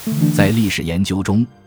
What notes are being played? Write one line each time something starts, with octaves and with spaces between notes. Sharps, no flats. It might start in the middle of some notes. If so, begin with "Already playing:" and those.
D3 E3 A3 D4